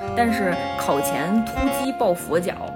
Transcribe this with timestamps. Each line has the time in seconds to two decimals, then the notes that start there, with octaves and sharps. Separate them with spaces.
0.01 G3
0.26 C4
0.52 C#4
0.90 C#4
1.56 C4
1.66 C#4